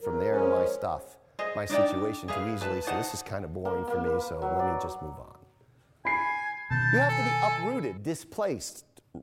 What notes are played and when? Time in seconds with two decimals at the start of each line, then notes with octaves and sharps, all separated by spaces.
0.02 F#3 A#4
0.31 F3 G#3 C#4
1.39 G#4 C5 D#5
1.70 D4 D#4 D5 G5
2.28 G#4 B4 F5
2.61 B4 A5
2.87 D#4 C5 F#5 A5
3.65 A#3
3.88 A#3
4.07 B4
4.42 F#3
4.59 D5
6.05 G#5 B5 C7
6.71 B2 D#3 A5 G6
7.09 A4 G#5